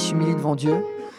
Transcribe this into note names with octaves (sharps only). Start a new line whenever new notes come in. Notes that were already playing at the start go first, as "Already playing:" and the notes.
Already playing: F3 G#3 C4 D#4 C5
A#4
A#4
G#4